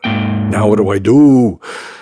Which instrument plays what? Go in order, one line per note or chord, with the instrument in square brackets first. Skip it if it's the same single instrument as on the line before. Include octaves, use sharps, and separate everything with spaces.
[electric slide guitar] G#2 A#3 G5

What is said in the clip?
Now what do I do?